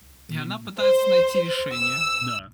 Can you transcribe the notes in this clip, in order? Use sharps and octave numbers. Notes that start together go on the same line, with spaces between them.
C5
E6